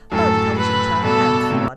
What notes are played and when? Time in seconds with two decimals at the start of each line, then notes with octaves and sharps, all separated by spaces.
0.12 F#2 A2 A4
0.58 B4
1.04 G2 B2 A4
1.50 A2 C3